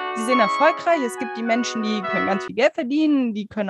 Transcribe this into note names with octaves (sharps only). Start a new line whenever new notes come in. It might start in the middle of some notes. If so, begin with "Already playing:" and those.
Already playing: A3 D4 F#4
G#3 C#4 E4 C#6
B3 F#4 B5
G#5
G#3 B3 F#4 F#5
B3 F#4 E5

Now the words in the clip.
die sind erfolgreich, es gibt die Menschen, die können ganz viel Geld verdienen, die können